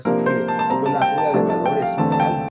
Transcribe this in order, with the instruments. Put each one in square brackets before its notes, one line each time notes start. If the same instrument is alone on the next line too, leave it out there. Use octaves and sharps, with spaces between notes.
[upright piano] C3 F3 A#3 D4 A#4
C5
A5
A5
C3 G3 C4 A#5
A5
G5
A5
C2 C3 F3 A3 D4 A5
A5
G5
F5
E2 D3 A3 C4 A5
A5
G5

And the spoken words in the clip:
sí que fue la pérdida de valores y moral.